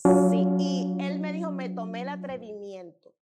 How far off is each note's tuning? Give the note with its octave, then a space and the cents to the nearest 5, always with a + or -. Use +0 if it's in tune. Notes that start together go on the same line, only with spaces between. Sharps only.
F#3 +0 C#4 +40 F4 +0